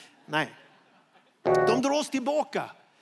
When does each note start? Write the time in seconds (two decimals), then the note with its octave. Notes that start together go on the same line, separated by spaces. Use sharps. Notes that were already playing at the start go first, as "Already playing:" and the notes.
1.46 A#1 D#2 F#4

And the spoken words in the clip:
Nej, De dras tillbaka